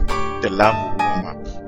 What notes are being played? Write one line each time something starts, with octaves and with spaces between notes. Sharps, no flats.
G4 C#5 B5 D6
D#5 E5 A5
D#5 G#5 D6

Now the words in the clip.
The love will warm up.